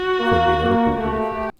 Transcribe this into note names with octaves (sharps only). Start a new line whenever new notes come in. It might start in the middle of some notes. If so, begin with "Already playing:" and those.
Already playing: F#4
A#3
A#3
A3 G4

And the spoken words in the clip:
con dinero público.